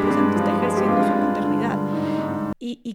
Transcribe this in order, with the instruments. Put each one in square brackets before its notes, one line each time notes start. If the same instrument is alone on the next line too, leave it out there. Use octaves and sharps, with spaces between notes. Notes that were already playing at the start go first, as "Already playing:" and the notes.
Already playing: [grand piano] G2 G#3 G4
G2
F3
G#3
G4
G2 F4
G2
D3
G3
G#2 D#4
G#2